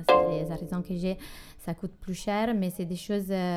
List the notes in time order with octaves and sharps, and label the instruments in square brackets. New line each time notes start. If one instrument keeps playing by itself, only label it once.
[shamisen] D3 F4 C5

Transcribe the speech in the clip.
c'est les artisans que j'ai, ça coûte plus cher, mais c'est des choses